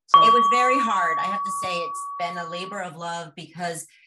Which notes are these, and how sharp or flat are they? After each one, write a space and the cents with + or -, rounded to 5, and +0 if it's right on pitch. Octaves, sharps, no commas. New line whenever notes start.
C#6 +35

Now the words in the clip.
So it was very hard. I have to say it's been a labor of love because